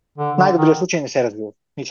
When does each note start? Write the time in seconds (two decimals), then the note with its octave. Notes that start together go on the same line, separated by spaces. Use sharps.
0.18 D3
0.37 D3
0.56 D#3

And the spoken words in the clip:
в най-добрия случай не се развива.